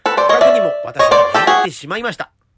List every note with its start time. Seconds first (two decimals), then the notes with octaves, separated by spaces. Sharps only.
0.06 A4 B4
0.17 C5 D5
0.29 C#5 D#5
0.41 D5 E5
0.99 C#5 D#5
1.11 C5 D5
1.34 G4 A4
1.47 F#4 G#4